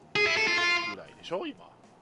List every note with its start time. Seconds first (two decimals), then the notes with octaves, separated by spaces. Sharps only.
0.16 G#4
0.26 E4
0.37 A4
0.47 F4
0.58 F4